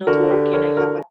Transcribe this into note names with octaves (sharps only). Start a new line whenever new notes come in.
D3 F#4 A#4
G4 B4
A#4 C#5
F#4 A#4